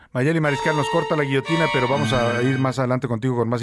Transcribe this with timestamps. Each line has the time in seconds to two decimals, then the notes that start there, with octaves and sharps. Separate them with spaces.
0.45 A4 A#5
1.44 D5 A#5 B5 C#6
1.91 A2 A3 F#5 D#6 G6